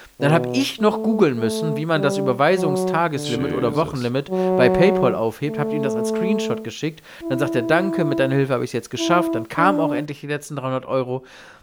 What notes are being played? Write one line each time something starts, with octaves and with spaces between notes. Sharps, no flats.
B2
A3
A3
G3
F#3
D3
F#3
A3
E4
E4
D4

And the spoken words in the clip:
Dann habe ich noch googeln müssen, wie man das Überweisungstageslimit oder Jesus. Wochenlimit bei PayPal aufhebt, habt ihm das als Screenshot geschickt. Dann sagt er, danke, mit deiner Hilfe habe ich es jetzt geschafft. Dann kamen auch endlich die letzten 300 Euro.